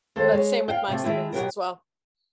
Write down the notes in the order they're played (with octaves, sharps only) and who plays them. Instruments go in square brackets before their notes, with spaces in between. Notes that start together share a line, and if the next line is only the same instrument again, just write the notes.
[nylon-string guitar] D#2 A4 C5
G#3 C#5
F5 G5
C3 A3
D#3 G#3 A3 E4
B2 F#3 G4 A#4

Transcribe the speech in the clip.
But the same with my students as well.